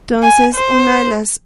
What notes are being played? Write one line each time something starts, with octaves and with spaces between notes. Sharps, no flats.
G#5
C5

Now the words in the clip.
entonces, una de las,